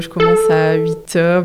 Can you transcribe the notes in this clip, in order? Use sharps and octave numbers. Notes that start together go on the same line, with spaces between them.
A4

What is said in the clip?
je commence à 8h,